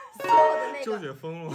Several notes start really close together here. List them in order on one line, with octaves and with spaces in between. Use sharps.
C#5 F#4 A#5 A4 D#5